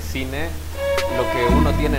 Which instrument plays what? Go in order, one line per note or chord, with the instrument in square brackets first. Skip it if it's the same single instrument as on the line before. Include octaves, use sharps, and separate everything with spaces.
[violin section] C#5 A#5
E4
[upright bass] F3 B3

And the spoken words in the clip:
cine, lo que uno tiene